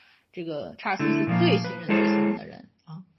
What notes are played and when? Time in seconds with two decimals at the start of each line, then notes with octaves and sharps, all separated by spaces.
0.99 D3 A3 E4
1.27 A#2 F3 A#3
1.64 B4
1.89 G#3 E4 G#4 A4 C5 C#5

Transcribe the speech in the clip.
这个查尔斯一世最信任、最信任的人啊。